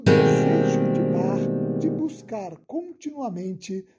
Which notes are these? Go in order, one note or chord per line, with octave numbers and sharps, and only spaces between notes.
B2 D#3 G3 G#3 A#3 C4